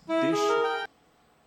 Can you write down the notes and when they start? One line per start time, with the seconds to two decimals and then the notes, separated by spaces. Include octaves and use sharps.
0.09 E4
0.32 G#4
0.49 A#4
0.64 G5